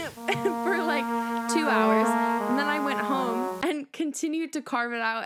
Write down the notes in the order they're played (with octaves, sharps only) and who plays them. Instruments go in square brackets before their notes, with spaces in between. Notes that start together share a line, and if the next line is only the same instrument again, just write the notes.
[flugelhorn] A#3
A3
A#3
G#3
F#3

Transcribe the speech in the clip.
for like two hours. And then I went home and continued to carve it out.